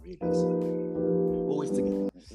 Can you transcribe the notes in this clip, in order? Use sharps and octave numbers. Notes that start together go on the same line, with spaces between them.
F3 A#3 D#4 G4 B4
F3 A#3 D#4 G4 B4
G3 B3 D4